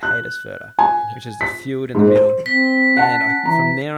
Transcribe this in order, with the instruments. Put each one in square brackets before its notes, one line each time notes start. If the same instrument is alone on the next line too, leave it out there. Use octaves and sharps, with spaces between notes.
[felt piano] F#6
G#5
B6
G#2
C5
[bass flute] C4 [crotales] B6
[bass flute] C#4 [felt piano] F#5 A5
[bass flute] E3 [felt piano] A#5